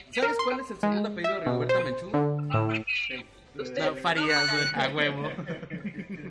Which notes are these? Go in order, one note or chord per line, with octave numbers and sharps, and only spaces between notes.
A#4
C6
G#3
E5
B2
C5
D3
A2
F#6 C#7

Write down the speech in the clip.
¿Sabes cuál es el segundo apellido de Rigoberta Menchú, güey? Sí. No, Farías, güey, a huevo.